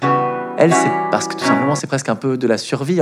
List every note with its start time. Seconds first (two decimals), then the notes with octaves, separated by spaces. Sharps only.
0.02 C#3 E3 G3 B3 F#4
0.71 E3 G3 C#4 E4 F#4
1.41 B2 F#3 C#4 E4